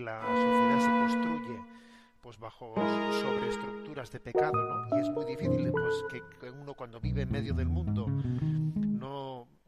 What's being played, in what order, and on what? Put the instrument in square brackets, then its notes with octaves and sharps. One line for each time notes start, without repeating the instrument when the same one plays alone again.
[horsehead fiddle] A#3 B4
[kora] G#3 E4 [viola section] G#4 A#4
[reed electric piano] F#4 A#4 D#5 F#5
A2 D#6
D4 E5
A#4
F#2 B2 E3 C4 D4 C5
A4 B5 F#6
[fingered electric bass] B1
A2
E2
G#2
C#3
B2
D#3
G#3